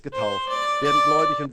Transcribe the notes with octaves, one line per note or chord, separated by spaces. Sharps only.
C5
D5
D5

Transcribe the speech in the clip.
getauft, werden gläubig und